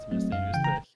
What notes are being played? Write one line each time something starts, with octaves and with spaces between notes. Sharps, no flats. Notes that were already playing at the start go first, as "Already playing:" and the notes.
Already playing: D#5
F#3 A3 C4
F#2 F5
C#3 E3 G5
A#5